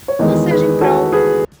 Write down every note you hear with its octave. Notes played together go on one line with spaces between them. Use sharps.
C#5
E2 D#3 G#3 B4 D#5
G#4 B4
F#4 A4
G#4 B4